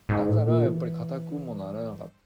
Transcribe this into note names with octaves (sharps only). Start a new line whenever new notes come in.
G#2
A2
A#2
E3